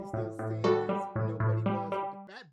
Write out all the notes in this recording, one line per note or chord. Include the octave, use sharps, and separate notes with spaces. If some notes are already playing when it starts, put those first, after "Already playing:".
Already playing: G3
A2
A2
G3 F#4 A4
G3
A2
A2
G3
G3